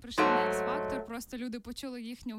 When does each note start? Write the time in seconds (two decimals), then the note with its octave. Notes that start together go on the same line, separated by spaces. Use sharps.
0.18 G#2 F#3 A3